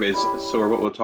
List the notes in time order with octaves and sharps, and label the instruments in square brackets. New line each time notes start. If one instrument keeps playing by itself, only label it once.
[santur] G3 C#4 E4 B5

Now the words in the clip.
it is so. What we'll